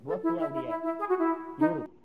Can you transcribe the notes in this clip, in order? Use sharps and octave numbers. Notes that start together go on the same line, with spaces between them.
A4
E4
E4
E4
E4
E4
G#4
F#4
E4
D#4